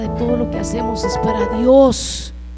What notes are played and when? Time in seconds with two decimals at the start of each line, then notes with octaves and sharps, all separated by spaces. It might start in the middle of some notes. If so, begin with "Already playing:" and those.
0.04 E2 E3 A3 A4
0.28 D4 D5
0.54 E4 E5
0.78 A4 A5
1.03 B4 B5
1.12 F#5
1.15 A4 A5
1.28 B4 B5
1.40 B4 B5
1.53 A4 A5